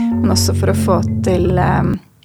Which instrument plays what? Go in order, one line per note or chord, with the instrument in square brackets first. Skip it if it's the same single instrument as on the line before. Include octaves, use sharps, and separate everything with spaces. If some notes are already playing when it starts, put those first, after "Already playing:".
Already playing: [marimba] A#3
F#2
F#2
C#3
A3
A2
A3
D#2
C#3
F#3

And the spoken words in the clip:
men også for å få til um,